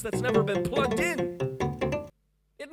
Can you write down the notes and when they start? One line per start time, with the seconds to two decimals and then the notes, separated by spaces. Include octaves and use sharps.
0.13 B1
0.29 A3
0.35 D3 G3
0.55 F3
0.76 E2 A3
0.84 B3
0.91 A3
0.98 F3
1.18 F3
1.40 C3
1.61 D2 B3
1.82 D2 C4
1.92 D4